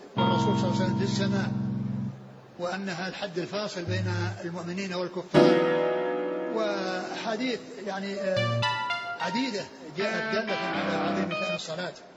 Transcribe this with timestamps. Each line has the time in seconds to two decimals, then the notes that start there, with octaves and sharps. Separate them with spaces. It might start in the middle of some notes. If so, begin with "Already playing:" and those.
0.17 C2 A2 A#4
3.87 G#2
5.34 E3 F#3 B3 D4 D#4 F4
8.16 D5
8.36 A#2 D5
8.62 A5 B5 F6
8.90 F5
9.20 A#5
10.01 A3
10.49 E4 G4
10.74 G2 E3
11.32 D#5